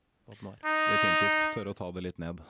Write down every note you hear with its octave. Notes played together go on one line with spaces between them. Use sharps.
D#4